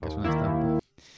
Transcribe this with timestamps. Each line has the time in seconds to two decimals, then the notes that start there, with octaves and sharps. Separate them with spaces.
0.02 D#2
0.24 D#3 A#3 E4
0.46 D#2